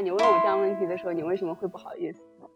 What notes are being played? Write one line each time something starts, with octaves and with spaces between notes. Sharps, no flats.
E4 C6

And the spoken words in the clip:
你问我这样问题的时候，你为什么会不好意思？